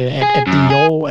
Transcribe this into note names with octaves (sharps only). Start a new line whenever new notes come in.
G#4 G#5
F#2
G#4